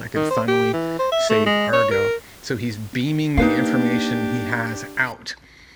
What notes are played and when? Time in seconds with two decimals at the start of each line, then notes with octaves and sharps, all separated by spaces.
0.16 D#3
0.31 C5
0.48 G4
0.73 E3
0.99 C5
1.12 E5
1.30 A3
1.46 G#3
1.73 C#5
1.91 A#4
3.37 A#3 D4 D#4 G4 B4 F5